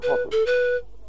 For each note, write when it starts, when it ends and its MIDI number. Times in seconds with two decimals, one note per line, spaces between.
0.03 0.22 71
0.32 0.45 69
0.46 0.76 71